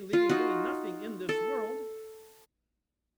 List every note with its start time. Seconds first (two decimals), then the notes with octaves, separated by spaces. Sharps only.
0.13 F4
0.29 D#4 F4 F#4
1.29 A4